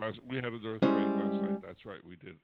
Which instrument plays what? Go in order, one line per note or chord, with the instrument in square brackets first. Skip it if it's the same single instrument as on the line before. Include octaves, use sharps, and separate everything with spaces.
[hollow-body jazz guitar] G3 G#3 C#4 E4 C5 D#5